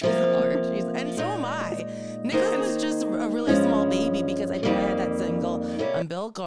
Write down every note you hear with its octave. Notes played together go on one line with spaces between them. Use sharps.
C3 F3 A#3
A#2 G#3 D#4
D#3 A#3 D#4 G#4 C5
G2 F3 G#3 C#4
F2 D#3 G3 A#3
C3 G3 A#3 C#4